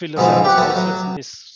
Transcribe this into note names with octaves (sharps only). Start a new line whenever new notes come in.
G#2 B2 E3 F3
G4 F#5
A3 B3 F#4
F#3